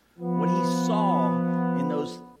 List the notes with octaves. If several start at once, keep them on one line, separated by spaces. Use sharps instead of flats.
F3 B3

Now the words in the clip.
What he saw in those